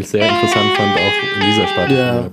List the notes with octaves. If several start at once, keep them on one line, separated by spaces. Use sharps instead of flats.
E4
F4
F#4
G4
G#4
G4
G#4
G4
F#4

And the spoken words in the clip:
ich sehr interessant fand, auch in dieser Sparte. Ja,